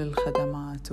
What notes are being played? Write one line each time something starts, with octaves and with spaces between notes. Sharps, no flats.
B4
C5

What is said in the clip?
الخدمات